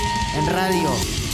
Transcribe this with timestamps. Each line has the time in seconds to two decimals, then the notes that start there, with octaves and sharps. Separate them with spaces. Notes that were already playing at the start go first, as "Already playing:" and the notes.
Already playing: G#3 G#4 A#5
0.36 G3 G4 A#5
0.45 A5
0.54 F#3 F#4 A#5
0.74 E4
0.87 F4